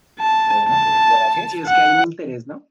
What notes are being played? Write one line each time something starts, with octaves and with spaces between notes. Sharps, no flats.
A5
A5
F#5